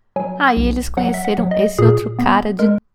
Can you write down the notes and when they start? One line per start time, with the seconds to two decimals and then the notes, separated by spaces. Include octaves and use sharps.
0.16 F#3 G#5
0.57 B1
0.97 F#3 F#5
1.14 E5
1.25 F#5
1.38 F#3
1.51 D#5
1.79 A#2 G#4
2.19 B3
2.59 G#3 A#4